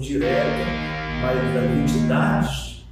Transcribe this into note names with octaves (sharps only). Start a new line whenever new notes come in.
D#2 A#3